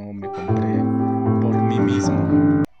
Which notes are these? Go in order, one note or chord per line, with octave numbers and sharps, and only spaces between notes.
G4
A2
C4
G4
A2
G4
G2
A1
D3